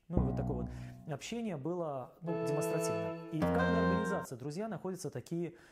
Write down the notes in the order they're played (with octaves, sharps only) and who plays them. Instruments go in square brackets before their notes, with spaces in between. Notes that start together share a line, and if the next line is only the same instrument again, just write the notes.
[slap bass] B1
[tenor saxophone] E3 [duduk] A4
[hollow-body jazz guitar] F2 [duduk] A#4
[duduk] A#4 [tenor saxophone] C5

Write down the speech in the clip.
ну и вот такое вот общение было ну, демонстративно. И в каждой организации, друзья, находятся такие э,